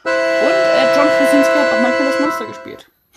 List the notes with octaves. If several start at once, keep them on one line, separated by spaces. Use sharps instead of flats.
E4 C5 E5 E6 F#6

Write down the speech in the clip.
Und äh, John Krasinski hat auch manchmal das Monster gespielt.